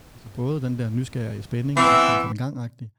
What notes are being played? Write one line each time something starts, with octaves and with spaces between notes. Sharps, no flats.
E3 B3 C4 E5